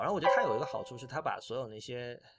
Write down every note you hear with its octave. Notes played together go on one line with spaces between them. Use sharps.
C5 C#5 G5 B5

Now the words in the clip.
然后我觉得它有一个好处是，它把所有那些